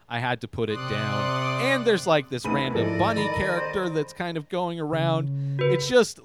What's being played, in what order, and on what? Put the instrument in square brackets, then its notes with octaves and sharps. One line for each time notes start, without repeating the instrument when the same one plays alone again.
[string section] C3 D5 C6 D#6 F#6
[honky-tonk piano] D2 D#7 [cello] E3 [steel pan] D#4 G#4 [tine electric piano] B5
[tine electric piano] G#2 F3 E4 [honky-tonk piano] G#3 A4 [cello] D5 D#5
[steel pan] D#3 [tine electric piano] A#5 B5
[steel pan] C5
[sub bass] C#3
[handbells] F#4 B4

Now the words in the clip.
I had to put it down. And there's like this random bunny character that's kind of going around. It's just